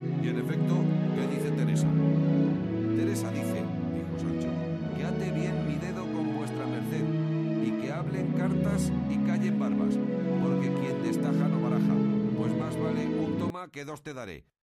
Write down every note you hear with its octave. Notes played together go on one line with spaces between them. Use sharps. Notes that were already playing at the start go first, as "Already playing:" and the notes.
Already playing: C#3 E3 B3 F#4
D#3 F#3 B3 D#4 G#4
A4
E2 D#3 F#3 A3 C#4
B4
A2 F#3 B3 E4
C#5
F#2 E3 B3
D#5
D#2 D#3 F#3 A3 F#5
D#5
B2 A3 D#4 G#5
F#5
D#3 A3 E4 D#5
D#5
D#2 C#3 F#3 B3
C#5
C#3 G#3 B3
C#3 F#3 B3 E4 B4
B4
C#3 E3 G#3 A4
A4
E2 B2 A3 D#4 B4
A4
G#2 F#3 C#4 E4 B4